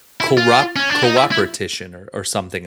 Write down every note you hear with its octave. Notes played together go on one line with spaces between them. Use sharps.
E4
F4
C#4
D4
D#4
E4
E4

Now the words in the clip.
co-op cooperation or, or something.